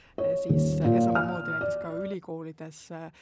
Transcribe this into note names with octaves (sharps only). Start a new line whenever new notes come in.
C#5
D#1
A#2
F6
D5